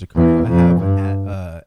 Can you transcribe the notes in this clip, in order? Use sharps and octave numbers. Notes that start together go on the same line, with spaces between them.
E2
F2
G2